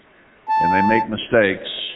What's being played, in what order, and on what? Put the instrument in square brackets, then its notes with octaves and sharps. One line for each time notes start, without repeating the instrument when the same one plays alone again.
[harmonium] A5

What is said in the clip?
And they make mistakes